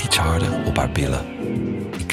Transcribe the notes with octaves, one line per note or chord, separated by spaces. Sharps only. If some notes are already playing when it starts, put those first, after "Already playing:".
G5 A5 B5 C#6 F6
B3
A1 C#3 E5 A6
E1
B3 C#4
D#1 B2 E3 G#3 F#4 A#4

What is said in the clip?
iets harder op haar billen. Ik